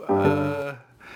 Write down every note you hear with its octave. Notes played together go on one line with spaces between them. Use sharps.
G2 G4
D3 A4